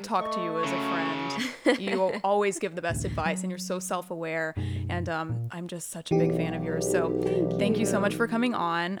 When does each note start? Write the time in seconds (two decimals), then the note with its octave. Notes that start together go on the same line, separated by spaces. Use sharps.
0.20 A3 D#5 C#6
0.64 C#3 F#3 C#4
2.90 A1 D2
3.26 F#3
4.57 F#2 B2 G#3
5.29 A#2
6.11 B1 E3 D#4 G4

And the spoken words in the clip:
talk to you as a friend, you always give the best advice and you're so self aware. And um, I'm just such a big fan of yours. So Thank thank you so much for coming on.